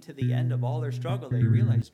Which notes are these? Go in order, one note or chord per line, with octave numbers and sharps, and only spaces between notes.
B2
B2
B2
A2
B2